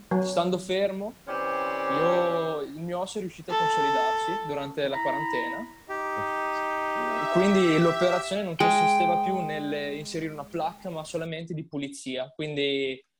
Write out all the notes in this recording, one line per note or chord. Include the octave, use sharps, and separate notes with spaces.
F#3
E3 C4 C#4 G4 C5 D5
A4
E4 A#5 B5
D#4 G4
E5
G#3 G5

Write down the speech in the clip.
stando fermo io, il mio osso è riuscito a consolidarsi durante la quarantena. Mm, quindi l'operazione non consisteva più nell'inserire una placca, ma solamente di pulizia, quindi